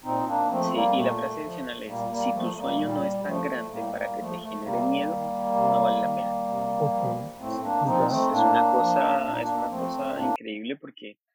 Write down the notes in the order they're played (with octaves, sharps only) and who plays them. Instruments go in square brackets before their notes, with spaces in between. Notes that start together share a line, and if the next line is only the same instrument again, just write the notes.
[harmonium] A#2 C4 D#4
A#3 D4
F3 A3 C4
C4
G3 A#3
A#2 A3
F3
A#2 G3 A#3
G3 A#3
F3 A3
G3 A#3
A3
A#2 G3
F3 A3
A2 G3 A#3
G3 A#3
F3 A3
A3
C3 G3 A#3
D#3
C3
D#3
C3
F3
A2 A3 C4
A#3 D4
F3 C4 D#4
A3 C4
A2 A#3 D4
F3
A#2 D4
D#4
A#3 D4
F3 A3 C4
A2 A#3 D4